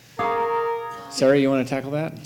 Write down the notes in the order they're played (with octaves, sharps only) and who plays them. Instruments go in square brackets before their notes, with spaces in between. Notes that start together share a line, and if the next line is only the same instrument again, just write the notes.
[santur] G#4 C#6 [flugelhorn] A#4 [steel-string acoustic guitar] F5 [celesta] A#5 D6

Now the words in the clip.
Sarah, you want to tackle that?